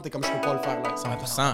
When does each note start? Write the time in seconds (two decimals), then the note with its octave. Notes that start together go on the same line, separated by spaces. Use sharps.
0.23 G3 C#4 E4
0.43 B3
0.63 D3
0.85 B3
1.05 D3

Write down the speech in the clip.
T'es comme je peux pas le faire là. 100%.